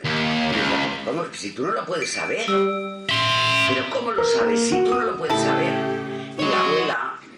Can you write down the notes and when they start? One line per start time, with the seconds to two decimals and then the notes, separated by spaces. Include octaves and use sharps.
0.05 D#2
0.53 C#2
2.02 D7
2.48 G3 E6
3.09 E5 C6
4.18 A#4
4.41 A#3
4.72 F#4
4.92 D#6
5.30 A2 C#3 A3 E4 G4 A4
6.39 G#3 F#4 C#5 C#6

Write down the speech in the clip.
Y me decía, pero ¿cómo? Si tú no lo puedes saber. Pero ¿cómo lo sabes si tú no lo puedes saber? Y la abuela